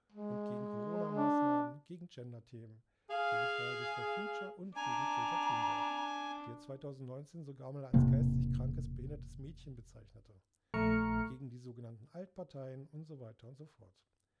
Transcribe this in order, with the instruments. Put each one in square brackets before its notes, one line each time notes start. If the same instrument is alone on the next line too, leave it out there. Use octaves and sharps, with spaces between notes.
[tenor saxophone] G#3
[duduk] D4
[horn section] G#4 F5
[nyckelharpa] D4 [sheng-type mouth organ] G#5 [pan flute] A#5
[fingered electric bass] E1 A2 C3 A#3
[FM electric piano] A#1 A3 A#5 C#6 F6 C#7